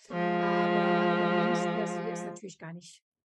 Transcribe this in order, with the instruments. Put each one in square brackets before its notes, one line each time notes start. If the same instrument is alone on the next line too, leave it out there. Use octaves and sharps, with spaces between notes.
[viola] F3 G#3